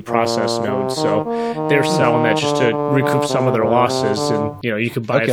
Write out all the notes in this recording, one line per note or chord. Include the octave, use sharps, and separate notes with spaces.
A#2
C3
D#3
A#3
D#3
D3
D3
D3
C3
A#2
C3
D3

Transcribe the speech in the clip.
process nodes. So they're hmm. selling that just to recoup some of their losses. And, you know, you could buy okay.